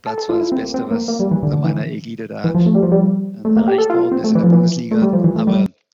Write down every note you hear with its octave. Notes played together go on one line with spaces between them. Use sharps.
A4
A4
F4
E4
C4
A#3
C4
A#3
A#3
G3
E3
D3
D3
E3
E3
F3
A3
G3
F3
G3
A3
A#3
G4
A4
F4
C4
A3
E3
F3
E3
A3
G3
F3
E3
A3
G3